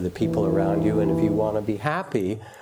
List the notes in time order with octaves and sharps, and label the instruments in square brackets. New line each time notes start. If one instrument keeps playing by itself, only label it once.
[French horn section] D#2 E3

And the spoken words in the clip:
the people around you. And if you want to be happy,